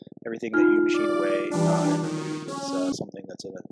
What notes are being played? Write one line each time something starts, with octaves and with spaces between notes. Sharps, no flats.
D#4 F4 F6
D5
E3 G3 D4
D#3
C#4